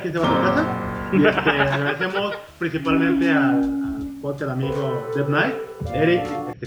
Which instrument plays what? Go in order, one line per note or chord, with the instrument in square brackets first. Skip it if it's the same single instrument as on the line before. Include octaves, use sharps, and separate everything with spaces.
[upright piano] F#1 A#2 C4 A#5 D6 G7
[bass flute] C#4
[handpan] G4 B4 C5 [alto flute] A4
[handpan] A#2 D5 [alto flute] F5
[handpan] D4 F#4 A4